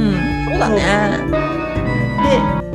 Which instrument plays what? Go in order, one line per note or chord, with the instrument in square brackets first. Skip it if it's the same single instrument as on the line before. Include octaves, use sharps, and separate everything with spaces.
[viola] A4 G#5
[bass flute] E4 [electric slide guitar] B4
[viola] G3 D5
[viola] D#4 F#4 [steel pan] D#5
[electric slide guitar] B2 G#3 D#4 [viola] B3 B5
[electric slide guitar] C#3 E3 G#3 [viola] C#4 [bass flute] D#4 [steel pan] B5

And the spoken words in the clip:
んそうだねで